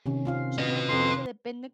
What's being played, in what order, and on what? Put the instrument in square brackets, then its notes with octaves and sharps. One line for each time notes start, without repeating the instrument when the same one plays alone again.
[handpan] C3 D#3 C#4
C4 F4 F5
[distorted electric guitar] B4 D#5
[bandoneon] F2 C6